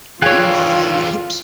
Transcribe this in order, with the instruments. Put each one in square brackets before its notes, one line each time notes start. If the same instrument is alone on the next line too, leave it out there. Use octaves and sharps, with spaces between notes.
[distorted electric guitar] E2 D3 [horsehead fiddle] F4 [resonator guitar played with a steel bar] G#4 C#5 [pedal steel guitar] F5 G5 F#6